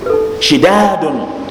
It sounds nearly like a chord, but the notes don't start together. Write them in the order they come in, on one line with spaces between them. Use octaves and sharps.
G4 B4 A4 D#4